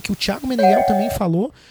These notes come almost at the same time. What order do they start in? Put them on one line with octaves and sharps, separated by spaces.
C#5 F#5 E5 D#5 G5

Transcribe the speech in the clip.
que o Thiago Meneghel também falou,